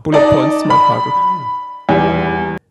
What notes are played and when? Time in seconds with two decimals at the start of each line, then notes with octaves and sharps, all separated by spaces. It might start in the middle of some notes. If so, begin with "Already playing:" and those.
0.12 D#4 D5 A5
0.70 B5
1.89 E2 G3